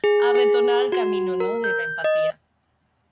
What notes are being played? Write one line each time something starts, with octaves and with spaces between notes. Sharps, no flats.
G#4
G#4
F#4
A#4
G6
D#5